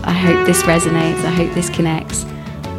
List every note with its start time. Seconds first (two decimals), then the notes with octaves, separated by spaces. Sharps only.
0.19 F#4
0.51 G4
0.83 F#4
1.47 F4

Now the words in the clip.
I hope this resonates. I hope this connects.